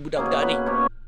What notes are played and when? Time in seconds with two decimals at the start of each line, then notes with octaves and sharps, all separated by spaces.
0.17 B2 A#3 C#4 G#4
0.42 B4
0.66 B2 A#3 C#4 C#5